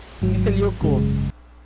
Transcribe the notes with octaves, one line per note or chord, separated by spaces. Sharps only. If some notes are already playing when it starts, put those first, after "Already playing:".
G#1 G#2 F#3
G#1 F#2 C#3 G#3